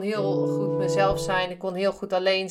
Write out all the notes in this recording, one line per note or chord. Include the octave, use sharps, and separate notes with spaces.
D3 E3 B4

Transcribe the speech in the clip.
heel goed mezelf zijn. Ik kon heel goed alleen